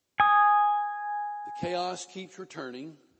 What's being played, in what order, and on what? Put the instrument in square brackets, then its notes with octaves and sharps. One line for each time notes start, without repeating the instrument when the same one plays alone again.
[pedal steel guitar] G#5 D#6